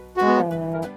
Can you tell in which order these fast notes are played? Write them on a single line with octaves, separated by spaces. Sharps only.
F#4 G#3 B3